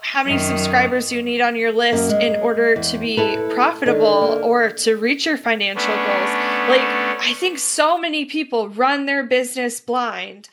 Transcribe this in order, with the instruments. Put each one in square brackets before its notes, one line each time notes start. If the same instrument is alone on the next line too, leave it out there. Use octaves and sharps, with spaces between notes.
[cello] F#2 D#3
[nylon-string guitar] F#2 A#3
G#3
E2
E4 A4 B4
[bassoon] D3 [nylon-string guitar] D#3
[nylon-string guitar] A#3
[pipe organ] A3 B3 C#4 D4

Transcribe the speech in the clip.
how many subscribers you need on your list in order to be profitable or to reach your financial goals. Like, I think so many people run their business blind.